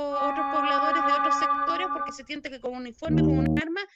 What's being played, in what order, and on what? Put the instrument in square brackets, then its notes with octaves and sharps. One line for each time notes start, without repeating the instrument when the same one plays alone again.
[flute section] C#4 G#5 D6 F#6
[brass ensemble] D#2